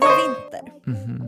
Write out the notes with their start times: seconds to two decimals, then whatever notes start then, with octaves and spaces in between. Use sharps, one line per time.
0.02 C#5
0.06 D#5
0.10 C5